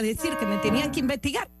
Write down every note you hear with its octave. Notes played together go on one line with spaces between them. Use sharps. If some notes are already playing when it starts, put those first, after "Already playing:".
D#4 C#5
D#2 C#3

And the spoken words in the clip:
decir que me tenían que investigar